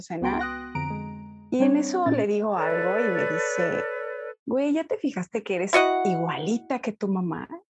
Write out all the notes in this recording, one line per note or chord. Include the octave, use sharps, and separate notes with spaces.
C#2 B3 F#4 G5 C6 D7
D#6 F#6 A#6
F2 D3 A#5 D7
G#3
G3 C4 D4 C#5
A#2 C#4 A6
A4 B4 C#5 D5
E4 F#4 D#5 F#5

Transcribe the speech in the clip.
cenar. Y en eso le digo algo y me dice, güey, ¿ya te fijaste que eres igualita que tu mamá?